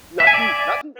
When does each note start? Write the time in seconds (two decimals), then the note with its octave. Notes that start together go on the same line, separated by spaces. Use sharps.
0.20 E5
0.27 G#5
0.34 D5